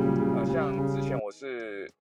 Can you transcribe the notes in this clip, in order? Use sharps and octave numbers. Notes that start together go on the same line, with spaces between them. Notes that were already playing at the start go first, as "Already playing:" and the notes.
Already playing: A#2 C#3 F#3 G3
C#3
G3
C#3